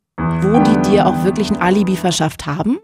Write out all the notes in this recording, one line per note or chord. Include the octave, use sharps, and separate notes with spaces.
E2
D3 G3 B3 G5
E2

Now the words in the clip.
wo die dir auch wirklich ein Alibi verschafft haben?